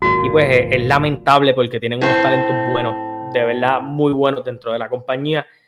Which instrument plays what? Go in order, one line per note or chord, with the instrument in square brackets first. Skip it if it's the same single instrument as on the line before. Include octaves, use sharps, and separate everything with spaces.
[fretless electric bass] D1 G#1 A#2 [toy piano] F#4
[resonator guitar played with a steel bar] A2 C4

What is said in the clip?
Y pues es, lamentable porque tienen unos talentos buenos, de verdad muy buenos dentro de la compañía